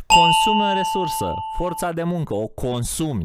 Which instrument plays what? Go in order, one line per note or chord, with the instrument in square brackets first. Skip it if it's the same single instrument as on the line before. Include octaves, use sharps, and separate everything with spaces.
[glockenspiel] A5 F7 F#7